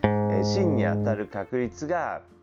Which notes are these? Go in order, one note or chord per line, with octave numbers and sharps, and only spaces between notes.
G#2